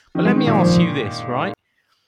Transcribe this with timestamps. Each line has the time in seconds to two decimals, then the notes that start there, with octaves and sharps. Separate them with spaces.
0.15 D#3 F3
0.25 G#3
0.36 D#3
0.47 A#2
0.57 F3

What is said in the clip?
But let me ask you this, right?